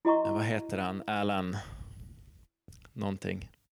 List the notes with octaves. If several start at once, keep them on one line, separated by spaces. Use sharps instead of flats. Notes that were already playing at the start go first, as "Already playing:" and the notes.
E4 F#4 D#5 A#5 C#6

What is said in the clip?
vad heter han, Alan, någonting.